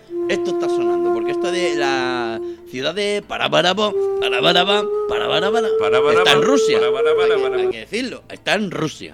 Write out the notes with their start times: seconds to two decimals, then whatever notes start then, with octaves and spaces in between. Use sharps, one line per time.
0.10 F4
3.91 G4
4.68 G#4
5.44 A4
6.97 A#4
7.16 A4
7.35 G4
7.54 F#4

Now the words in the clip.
esto está sonando. Porque esto de la ciudad de Parabaraba, Parabaraba, Parabaraba, Parabaraba, está en Rusia. Parabaraba, hay, que, hay que decirlo, está en Rusia.